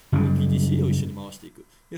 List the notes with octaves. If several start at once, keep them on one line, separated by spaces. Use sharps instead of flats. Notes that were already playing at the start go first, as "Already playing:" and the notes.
F#2 C#3 G3 G#3